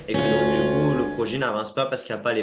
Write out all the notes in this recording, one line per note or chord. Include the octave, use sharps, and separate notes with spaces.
D2 C#4 F4